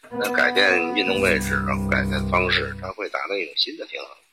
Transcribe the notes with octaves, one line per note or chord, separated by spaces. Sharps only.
B3
C2 G2